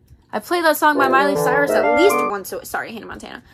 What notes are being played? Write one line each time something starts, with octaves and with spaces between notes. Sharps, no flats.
G2 C3 F4
G3
D3 E3
D2 G#2 A3 A#4 E5
D4 F5
C#2 D3 B3 C6 D6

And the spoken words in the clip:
I play that song by Miley Cyrus at least once a sorry, Hannah Montana.